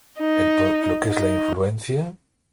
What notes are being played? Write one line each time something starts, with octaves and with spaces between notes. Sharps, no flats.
D#4
D#4